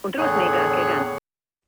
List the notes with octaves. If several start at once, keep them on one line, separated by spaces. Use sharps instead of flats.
E2 A2 D3 G#4 C#5 F#6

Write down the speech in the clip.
un drosmīgākie gan.